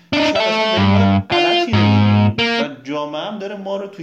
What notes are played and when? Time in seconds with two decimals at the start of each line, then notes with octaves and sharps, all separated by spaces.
0.13 D4 D#4
0.36 A4 E5
0.77 G2
1.32 F4
1.73 G#2
2.39 A#3